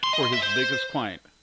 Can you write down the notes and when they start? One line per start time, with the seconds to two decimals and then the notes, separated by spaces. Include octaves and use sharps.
0.03 C6
0.13 D#5
0.23 C6
0.33 E5
0.42 C5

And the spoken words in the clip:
for his biggest client,